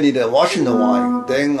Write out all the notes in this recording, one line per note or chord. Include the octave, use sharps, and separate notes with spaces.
G4
F4
B3